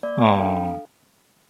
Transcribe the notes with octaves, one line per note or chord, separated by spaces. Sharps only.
A#3 D5
G5
D4 A4 F5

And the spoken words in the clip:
うん。